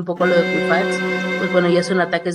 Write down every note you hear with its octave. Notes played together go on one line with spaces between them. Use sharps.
F#3 C5